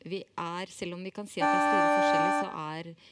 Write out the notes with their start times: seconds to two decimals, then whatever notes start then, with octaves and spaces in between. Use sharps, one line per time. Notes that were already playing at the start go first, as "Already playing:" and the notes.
1.41 D4 D5 G5